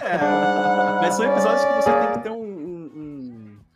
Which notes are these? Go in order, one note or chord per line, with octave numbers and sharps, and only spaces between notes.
G#2 G3 D4 F#5
C#4 D5
A#3 G#4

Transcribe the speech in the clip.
É, mas são episódios que você tem que ter um, um,